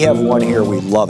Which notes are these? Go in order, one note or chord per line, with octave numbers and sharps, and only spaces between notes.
A2 F3 A#3 E5
E5
D5
C5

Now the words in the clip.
have one here. We love